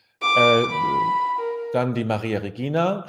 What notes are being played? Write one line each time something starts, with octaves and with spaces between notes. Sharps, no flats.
D6
B5
A#4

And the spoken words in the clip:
Äh, dann die Maria Regina.